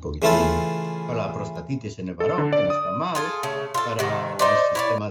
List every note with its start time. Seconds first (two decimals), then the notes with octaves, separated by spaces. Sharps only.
0.22 C#3 E3 A3 E4 F4 A4
2.20 A4
2.38 D3
2.53 D5
2.70 D#6
3.15 F4 G#4 A4
3.43 C#3 A3
3.74 F4 A4
3.99 C3 D#3 A3
4.39 D#4 C5 D5
4.75 E4 C#5 D5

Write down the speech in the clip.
poquitín, para la prostatitis en el varón, que no está mal, para el sistema